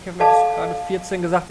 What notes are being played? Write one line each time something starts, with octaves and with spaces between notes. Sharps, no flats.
A4 D5 D#5 F5 A5 D6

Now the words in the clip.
Kevin hat es gerade 14 gesagt.